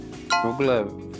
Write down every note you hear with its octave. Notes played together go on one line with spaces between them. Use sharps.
F5 A5 C6 F6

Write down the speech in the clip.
W ogóle